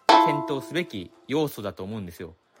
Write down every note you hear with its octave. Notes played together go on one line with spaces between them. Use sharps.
E4 F4 A4